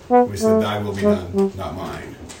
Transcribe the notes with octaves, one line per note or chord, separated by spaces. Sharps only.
B3
A3
G#3
G3